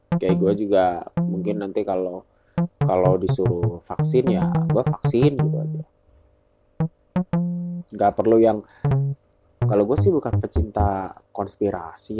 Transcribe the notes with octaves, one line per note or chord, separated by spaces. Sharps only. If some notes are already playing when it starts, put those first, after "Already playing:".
F3
F3
F3
F3
D3
D3
C#3
B2
A#2
D#3
F#3
F3
E3
D#3
D#3
D3
D3
D#3
E3
F#3
F3
D3
C#3
B2
G#2
G#2
E2
F2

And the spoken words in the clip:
Kayak gue juga mungkin nanti kalau kalau disuruh vaksin ya gue vaksin gitu aja. Nggak perlu yang kalau gue sih bukan pecinta konspirasi